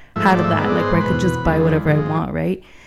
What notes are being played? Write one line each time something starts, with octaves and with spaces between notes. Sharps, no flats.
G#2 F3 A3 E5
D5
E5
G#2 G#3 B3 D5
D5
C5
E2 B2 B3 B4
E2 D3 F3 G#3
G#2 F3 G#3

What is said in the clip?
had that like where i could just buy whatever i want right?